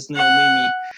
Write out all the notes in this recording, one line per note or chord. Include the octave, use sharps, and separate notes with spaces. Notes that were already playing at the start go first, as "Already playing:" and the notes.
F#5